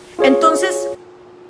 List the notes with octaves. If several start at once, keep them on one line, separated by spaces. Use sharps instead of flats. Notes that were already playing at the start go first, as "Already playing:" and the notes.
F4 G#4 C#5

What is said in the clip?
Entonces,